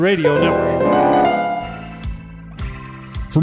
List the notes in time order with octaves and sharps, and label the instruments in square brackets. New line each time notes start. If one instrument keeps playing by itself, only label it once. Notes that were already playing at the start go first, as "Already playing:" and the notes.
[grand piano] B4
[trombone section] E2 B2 G3 [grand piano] C5
[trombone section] C#3 F3 G#3 B3 D4 [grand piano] C5
[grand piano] F#5
G5
F#5
F5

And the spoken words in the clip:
Radio Network. For